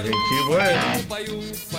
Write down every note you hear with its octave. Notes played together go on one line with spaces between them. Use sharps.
C6
G5
B1